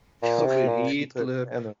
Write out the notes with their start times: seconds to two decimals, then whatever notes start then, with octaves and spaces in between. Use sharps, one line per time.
0.22 A#2
0.45 C3
0.68 A#2